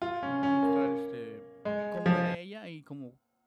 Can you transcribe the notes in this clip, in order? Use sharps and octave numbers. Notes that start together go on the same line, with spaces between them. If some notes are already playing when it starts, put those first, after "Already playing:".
F4
C#4
C#4
A#3
G#3
F3